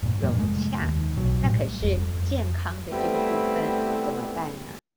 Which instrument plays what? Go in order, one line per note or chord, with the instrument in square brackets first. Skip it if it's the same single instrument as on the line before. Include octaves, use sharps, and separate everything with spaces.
[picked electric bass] G2 A#2
F2 A2 G3 A#3
F1 G#3 A3
D#2
B1 F#3
A2 G3
[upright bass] F2 G3
[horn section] G3 A3 B3 C4 E4